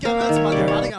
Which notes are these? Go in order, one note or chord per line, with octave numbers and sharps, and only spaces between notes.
A#3 F5
E5
D#3
C#5
G3 D5
C#5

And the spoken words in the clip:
gern als Mathematiker, Ja, ja.